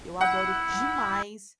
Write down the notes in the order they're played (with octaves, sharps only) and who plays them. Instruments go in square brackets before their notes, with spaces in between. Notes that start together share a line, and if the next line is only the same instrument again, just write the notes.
[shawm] E4 [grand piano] F#5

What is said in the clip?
Eu adoro demais.